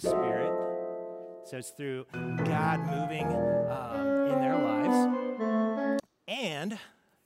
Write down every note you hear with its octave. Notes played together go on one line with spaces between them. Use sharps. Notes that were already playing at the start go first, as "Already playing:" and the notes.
F4 F#4 A4 C5 D#5 E5
B2 E3 F#6 D#7
A1 A4 B6
G#5
F5
E1 F3 A#4 G#5
D5
C#4
C4
D4
B3
C5
A3
C#4